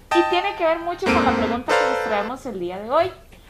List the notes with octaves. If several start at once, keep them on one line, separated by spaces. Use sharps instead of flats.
D#5 G5 A5
G#2 A#3 C4 A4 D7 D#7
A4 B4 C5 D5 F5 A#5